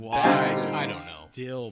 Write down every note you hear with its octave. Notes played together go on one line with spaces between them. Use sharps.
G#5
D3 G3 C4 D#4 F5 G5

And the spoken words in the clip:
Why bat. do I don't know. Still